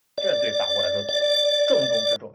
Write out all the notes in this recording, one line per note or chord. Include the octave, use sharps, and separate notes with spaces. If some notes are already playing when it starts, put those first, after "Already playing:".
D5
D5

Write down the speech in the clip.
这对法国来说重中之重。